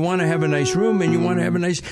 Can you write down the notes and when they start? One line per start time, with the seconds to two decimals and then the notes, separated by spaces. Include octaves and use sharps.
0.11 F#4
1.08 A#2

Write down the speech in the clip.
want to have a nice room and you want to have a nice,